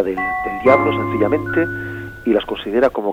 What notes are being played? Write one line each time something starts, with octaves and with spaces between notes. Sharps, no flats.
F#5 C#6 B6
G#2 C#4 F4 C6 D6 C7
F6 F#6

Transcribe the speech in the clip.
del, del diablo, sencillamente, y las considera como